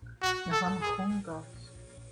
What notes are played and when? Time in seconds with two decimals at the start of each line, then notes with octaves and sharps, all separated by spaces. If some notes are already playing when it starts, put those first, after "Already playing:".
0.22 F#4
0.51 A4
0.81 G#4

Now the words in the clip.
Nos vamos juntos.